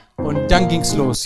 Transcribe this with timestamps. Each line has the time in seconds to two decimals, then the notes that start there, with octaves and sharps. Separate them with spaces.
0.18 F2 D#3 G#3 C5
0.35 C5
0.53 A#2 F3 A#3 F5
0.89 C3 D#3 G#3